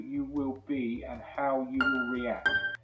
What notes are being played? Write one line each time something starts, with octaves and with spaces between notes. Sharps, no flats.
F6
G6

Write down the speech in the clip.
you will be and how you will react.